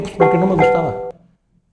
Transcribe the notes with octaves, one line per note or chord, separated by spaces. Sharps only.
G4 B4 F#5 A5
B4 F#5 A5